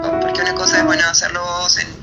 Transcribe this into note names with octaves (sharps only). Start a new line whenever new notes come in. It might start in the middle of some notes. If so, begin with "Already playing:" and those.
Already playing: E4
F#4
F#4
E4
D#4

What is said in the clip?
porque una cosa es, bueno, hacerlo vos en,